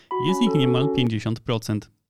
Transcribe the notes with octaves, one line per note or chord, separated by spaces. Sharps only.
F#4 B5
C#4
A4
F#4
C#4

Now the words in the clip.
Jest ich niemal 50%.